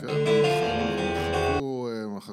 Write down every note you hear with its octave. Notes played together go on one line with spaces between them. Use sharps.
D3
D3 E4
F3 F4
E2
E2
C3
E2
C3 F#4